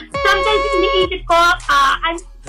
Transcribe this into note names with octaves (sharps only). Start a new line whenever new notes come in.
C#5